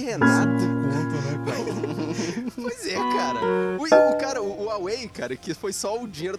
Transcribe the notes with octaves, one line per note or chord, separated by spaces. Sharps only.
A#2 C#4 B5 F6 G#6
B3 F#4 B5
F#3 A#4
D4 B4 D#5 A5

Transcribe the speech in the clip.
e Renato. cinco conto, né, cara? Pois é, cara. O, o cara, o, o Huawei, cara, que foi só o dinheiro